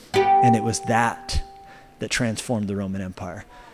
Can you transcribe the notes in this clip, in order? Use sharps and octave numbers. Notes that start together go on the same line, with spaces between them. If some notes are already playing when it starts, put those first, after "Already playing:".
B3 G4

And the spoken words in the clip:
And it was that that transformed the Roman Empire.